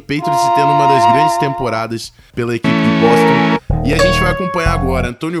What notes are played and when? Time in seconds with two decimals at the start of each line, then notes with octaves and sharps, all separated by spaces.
0.21 F4 A#5
2.64 E3 A3 C#4
3.01 A#4 G#5
3.69 D#1 D#3
3.99 C#5
4.65 F1